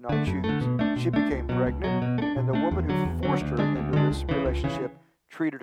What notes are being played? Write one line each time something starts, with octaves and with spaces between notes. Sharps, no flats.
D3 A3
F#2
A3
D3
B2
A3 D4
B2
A3 D4
C#2
B2 F#3
C#2
B2 F#3
B2
A3
D4
B2
A3 D4
E2
D3 F#3
E2
D3 F#3
D2
D3 G#3 D4
D2
D3 G#3 D4
C#2
C#3 E3
C#2
C#3 E3